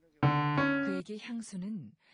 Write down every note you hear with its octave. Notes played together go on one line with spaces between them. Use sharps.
D3
C#4